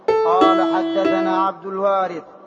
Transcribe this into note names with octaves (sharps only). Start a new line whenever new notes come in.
A4
E4
E4